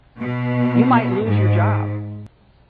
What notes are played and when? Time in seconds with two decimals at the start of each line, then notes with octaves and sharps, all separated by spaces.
0.20 B2
1.25 G#2